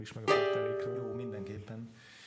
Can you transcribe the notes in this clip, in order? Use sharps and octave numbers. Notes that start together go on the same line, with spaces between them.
G4 G#4 D5 E5